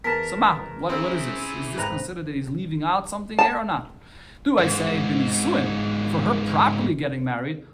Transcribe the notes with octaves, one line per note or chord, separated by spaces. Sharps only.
E2 A#4 A5 B6
C4 C#4 E4 G#4 A#5
G#1 F2 B4 A#5 F#6
A5
F2 G#2